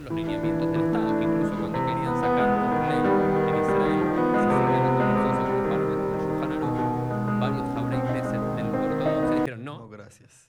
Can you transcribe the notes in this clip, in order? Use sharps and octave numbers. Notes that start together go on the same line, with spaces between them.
E3
D4
E3
E3
E3
A3
D4
E3
G#3
E3
C3
C3
B3
B3
G#3
B3
D#3
B3
G3
D#3
D#3
D#3
G3
D#3
F3
B3
G#3
C3
C3
B3
G#3
C3
G3
G3
D#3
D#3
G3
D#3
D#3
D#3
B2
B2
B2
G#3
G#3
C#4
B2
B2
C4
D#4
G#3
D#3
G#3
C4
D#3
D#4
B3